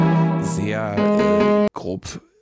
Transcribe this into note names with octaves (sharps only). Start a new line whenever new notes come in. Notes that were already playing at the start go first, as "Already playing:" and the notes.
Already playing: E3 G3 A#3 C#4 E4
G#3
G#3
G#3